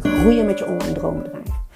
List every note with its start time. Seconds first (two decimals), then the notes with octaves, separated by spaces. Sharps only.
0.05 D4 C#5